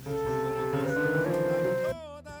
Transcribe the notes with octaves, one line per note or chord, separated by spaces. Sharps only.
C#3 A4
C3
C3
C#3
C#3 C5
B4
D3
D#3
E3
F3 C5 C#5
F#3